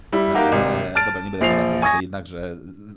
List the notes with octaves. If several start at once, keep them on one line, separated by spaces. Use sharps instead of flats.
G3 E4
A#3 D#4 F#4 G4
G#1 C3
A5 F6 A6 D7
A#1 F3 C7 F7
G#5 C#6 D#6 G#6 A#6